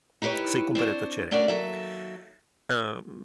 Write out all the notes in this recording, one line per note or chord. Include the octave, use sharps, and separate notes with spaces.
D#4 E4 G4 B4 C#5
C4 D4 C5 C#5
A3 C#4 D4 F#4 A#4 D5
D#2 F#3 A4 E5